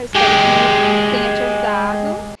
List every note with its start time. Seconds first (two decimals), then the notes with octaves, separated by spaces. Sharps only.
0.15 G#3 G4